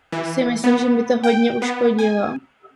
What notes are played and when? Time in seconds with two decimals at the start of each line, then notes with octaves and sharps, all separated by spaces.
0.12 E3
0.64 B3
1.24 G5
1.62 B3
1.99 G#5